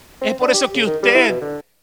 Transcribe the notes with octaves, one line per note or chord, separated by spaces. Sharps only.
C4
D4
G4
C#3
D#3
G3
E4
B2
D3